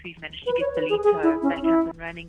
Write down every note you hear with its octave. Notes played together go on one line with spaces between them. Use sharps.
B4
C#5
B4
G#4
G#4
E4
C#4
E4